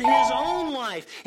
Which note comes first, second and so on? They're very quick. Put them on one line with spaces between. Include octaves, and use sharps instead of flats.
A5 E5 G#5 B5